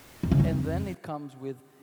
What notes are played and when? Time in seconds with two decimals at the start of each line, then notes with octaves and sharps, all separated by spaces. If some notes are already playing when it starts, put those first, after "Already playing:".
0.23 F2
0.31 C#3
0.40 F2